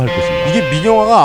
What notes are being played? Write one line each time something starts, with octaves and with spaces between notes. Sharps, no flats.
C5 A5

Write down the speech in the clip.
할 것인가? 이게 민영화가